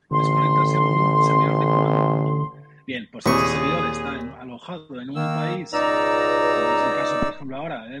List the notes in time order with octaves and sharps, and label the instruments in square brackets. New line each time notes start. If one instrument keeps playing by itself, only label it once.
[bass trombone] A1 [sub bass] D3 [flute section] C6
[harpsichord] D#2 C#6 [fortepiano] A#2 [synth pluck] D#3 C4 E4 [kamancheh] G#4 D#6
[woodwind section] D#3 [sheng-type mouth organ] A#3 E6
[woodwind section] C#2 B2 A#5 [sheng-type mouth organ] D#4 D5 E6